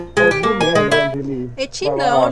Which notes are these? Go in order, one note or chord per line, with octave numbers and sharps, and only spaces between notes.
G#3
G4
A#3
G#5
G#3
E4